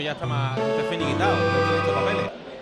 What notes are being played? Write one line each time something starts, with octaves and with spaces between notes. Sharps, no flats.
B2 D6
A3 A4 C#5 A5
G2 D3 F3 E4 C#6
G4 B4 D#6
G3